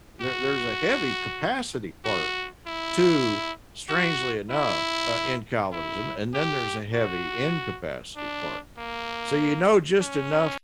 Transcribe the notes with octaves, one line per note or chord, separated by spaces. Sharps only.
F#4
F#4
E4
F#4
E4
E4
G4
F#4
D4
A#3
C#4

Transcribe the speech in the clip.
there, there's a heavy capacity part to strangely enough, uh, in Calvinism. And then there's a heavy incapacity part. So you know just enough